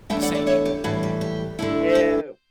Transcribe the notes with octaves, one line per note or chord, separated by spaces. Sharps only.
E2 D3 A3 E4 E5 G5
D5 F#5
D5 F#5
C#5 E5
G4
A2 E3 G3 F#4
G4
G4
D3 A3 E4
G4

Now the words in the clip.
Vicente? É,